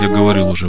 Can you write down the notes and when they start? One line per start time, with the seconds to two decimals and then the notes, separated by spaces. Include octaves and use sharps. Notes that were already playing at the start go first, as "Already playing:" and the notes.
Already playing: G#4
0.09 D#4
0.34 D5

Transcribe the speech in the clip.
я говорил уже